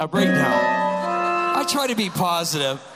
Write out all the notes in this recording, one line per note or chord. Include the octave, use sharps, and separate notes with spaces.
F#3 B3 C4 C#5 D#5 G#6
D5 E5 A5 B5
F4 D#6 E6